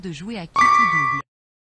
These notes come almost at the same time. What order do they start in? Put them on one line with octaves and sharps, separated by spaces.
C#6 D6 B6